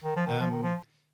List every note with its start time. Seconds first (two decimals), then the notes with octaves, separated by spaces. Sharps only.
0.04 D#3
0.16 F3
0.27 D#3
0.39 F3
0.51 D#3
0.62 F3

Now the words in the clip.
Ähm,